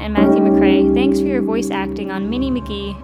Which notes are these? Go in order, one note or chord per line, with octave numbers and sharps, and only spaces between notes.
G3 A3 C#4 D#4 G4